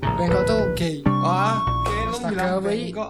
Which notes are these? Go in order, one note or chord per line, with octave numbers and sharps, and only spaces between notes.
A#1 A2 C#3 A#5
D1 A#1 B4
C3 G3 D4 C#6
A#1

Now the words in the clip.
bengkok tuh gay Wah, kayak lu Astaga, bilang bengkok.